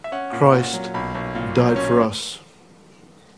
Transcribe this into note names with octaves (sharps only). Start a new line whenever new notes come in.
E5
C#4 F#5
A#2
A#2
F#3
B1 B5
B1
A#2
F#3
C#4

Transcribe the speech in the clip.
Christ died for us.